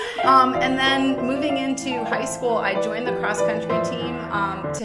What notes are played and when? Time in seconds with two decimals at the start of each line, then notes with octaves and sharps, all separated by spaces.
0.18 F5
0.23 B2 E5 G5
0.54 E2 D5 F5
0.86 B2 C5 E5
1.08 D5
1.18 E2 C5 E5
1.35 D5
1.42 E5
1.49 E3 D5 F5
1.81 A2
1.91 A5
1.98 G5
2.05 F5
2.11 E3 C5 E5
2.43 A2
2.49 B4
2.62 C5
2.75 E3 B4 D5
3.06 F2 G4 B4
3.38 E3 B4 D5
3.69 F2 C5 E5
4.00 E2
4.32 E2
4.64 D3